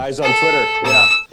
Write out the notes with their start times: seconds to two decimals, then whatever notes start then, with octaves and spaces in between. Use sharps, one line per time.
0.22 A4
0.86 E6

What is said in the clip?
guys on Twitter. Yeah.